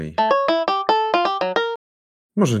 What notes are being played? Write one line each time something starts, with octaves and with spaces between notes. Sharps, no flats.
A3
C#5
E4
G4
A4
F4
G4
F#3
A#4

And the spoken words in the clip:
i może